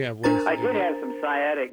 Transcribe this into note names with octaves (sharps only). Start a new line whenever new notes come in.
D4 A#4 C5 A#5 A6